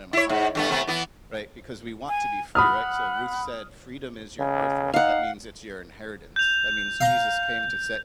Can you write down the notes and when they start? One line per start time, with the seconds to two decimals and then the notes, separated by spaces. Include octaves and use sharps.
0.13 E4 C#5
0.29 G#2
0.55 G2 A3 B3
0.69 C3 A3 B3
0.87 E3 B3
2.08 G#5
2.55 F#5 B5 D#6 F6
4.39 C#3
4.94 D#4 F5 F#5
6.36 G6 F7
7.01 F5 A#5